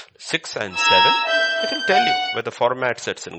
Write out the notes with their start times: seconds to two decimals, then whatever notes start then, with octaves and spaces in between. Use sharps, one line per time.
0.75 A#5 E6 G#6
1.25 E5 G6
1.59 G6
1.92 F#5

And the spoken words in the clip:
6 and 7, it will tell you where the format sets in.